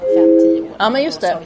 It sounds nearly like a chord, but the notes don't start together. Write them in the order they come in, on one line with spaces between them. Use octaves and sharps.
C5 G#4 E4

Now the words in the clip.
fem, tio åren. ja, men just det.